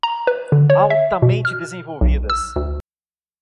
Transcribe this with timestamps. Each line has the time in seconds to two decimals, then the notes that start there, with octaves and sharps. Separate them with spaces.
0.03 A#5
0.27 B4
0.52 D3
0.70 C#5
0.90 E5
1.22 B2
1.45 F6
2.01 B1
2.30 E6
2.56 D2